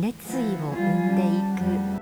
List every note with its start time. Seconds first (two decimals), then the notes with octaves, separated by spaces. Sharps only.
0.26 E3 F3
0.73 G3 F4
1.04 G3
1.57 F2 G3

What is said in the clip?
熱意を生んでいく